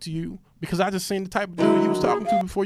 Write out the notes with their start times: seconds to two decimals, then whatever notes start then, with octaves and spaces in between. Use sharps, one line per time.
1.58 D3 D#3 F#3 E4
2.01 G#4
2.26 F5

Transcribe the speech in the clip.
to you because I just seen the type of dude you was talking to before